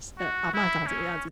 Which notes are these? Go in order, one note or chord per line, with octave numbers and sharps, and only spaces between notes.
F#4
E4
C#4